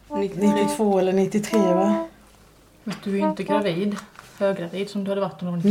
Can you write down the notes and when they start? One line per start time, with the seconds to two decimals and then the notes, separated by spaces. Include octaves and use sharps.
0.11 D4
0.39 D4
1.52 E4
3.21 D#4
3.49 D4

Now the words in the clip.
93. 92 eller 93 va? Men du är ju inte gravid. Höggravid som du hade varit om du var 93.